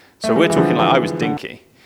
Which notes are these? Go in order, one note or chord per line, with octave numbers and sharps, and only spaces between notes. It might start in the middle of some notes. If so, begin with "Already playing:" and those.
A3
E3 G#3
E3
D3 F3
E3
D3